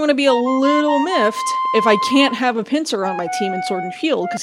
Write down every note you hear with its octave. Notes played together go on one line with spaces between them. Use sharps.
A#5
C6
C6
A#5
C6
C6
G#5
F#5
F5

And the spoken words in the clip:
going to be a little miffed if I can't have a Pinsir on my team in Sword and Shield because